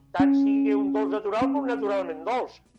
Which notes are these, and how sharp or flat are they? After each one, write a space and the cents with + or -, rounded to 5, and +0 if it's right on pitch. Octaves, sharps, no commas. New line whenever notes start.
C#4 -5
C#4 -30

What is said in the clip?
Tant sigui un dolç natural com naturalment dolç.